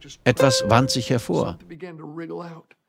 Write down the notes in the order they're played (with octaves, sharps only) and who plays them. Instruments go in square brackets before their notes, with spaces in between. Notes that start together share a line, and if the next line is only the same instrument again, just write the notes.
[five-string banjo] C5